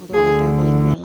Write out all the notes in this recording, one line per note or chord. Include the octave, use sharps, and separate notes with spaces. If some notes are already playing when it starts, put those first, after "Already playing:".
D2 D3 G#4